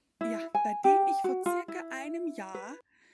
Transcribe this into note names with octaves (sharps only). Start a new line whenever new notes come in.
E4
G#5
G4
F#4
F4
E4
B4